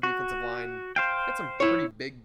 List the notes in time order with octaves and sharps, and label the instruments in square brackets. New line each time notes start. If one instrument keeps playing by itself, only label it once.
[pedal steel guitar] F#4
C5 F5 G5
[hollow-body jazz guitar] E4 C#5